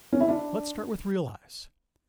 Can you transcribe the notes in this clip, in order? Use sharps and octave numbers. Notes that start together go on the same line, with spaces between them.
C#4
E4
D4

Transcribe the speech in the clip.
Let's start with realize.